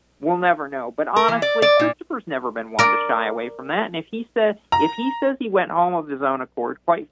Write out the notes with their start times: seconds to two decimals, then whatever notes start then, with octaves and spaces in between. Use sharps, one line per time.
1.16 A#4
1.28 E3
1.42 D5
1.62 D5
1.79 A#2
2.79 A#4 D5
4.72 A#5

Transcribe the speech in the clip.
we'll never know. But honestly, Christopher's never been one to shy away from that. And if he said if he says he went home of his own accord, quite